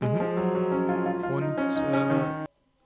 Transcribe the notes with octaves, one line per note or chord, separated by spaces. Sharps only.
G#3
F3
F#3
F#3
C#4
F4
F4
F4
D#4
C#4
D#4
C#4
D#3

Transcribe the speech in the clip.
Mhm. Und äh,